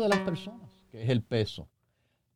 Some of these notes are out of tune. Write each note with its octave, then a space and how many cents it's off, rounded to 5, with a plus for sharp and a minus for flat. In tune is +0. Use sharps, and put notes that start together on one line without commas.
F#3 +40 D5 +0 B5 +40